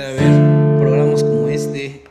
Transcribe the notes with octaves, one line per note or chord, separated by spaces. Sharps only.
D3 F3 A3